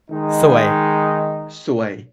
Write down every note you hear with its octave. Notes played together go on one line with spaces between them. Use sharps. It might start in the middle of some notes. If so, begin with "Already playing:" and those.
D#3 G#3 D#4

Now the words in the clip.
ซวยซวย